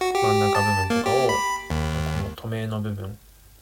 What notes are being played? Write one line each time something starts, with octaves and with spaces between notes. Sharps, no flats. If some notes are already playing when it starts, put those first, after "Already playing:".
F#4
G4
A5
A#3
G4
B5
D#2